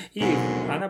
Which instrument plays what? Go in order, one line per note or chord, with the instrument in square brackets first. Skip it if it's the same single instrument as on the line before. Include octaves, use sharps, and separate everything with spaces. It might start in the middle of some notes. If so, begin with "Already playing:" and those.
[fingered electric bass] D#1 B2 [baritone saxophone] G#2 [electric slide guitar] D3 F#3 A#3